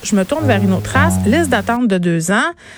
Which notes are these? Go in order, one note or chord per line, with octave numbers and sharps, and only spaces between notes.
G#2
F#2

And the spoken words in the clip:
Je me tourne vers une autre race, liste d'attente de deux ans.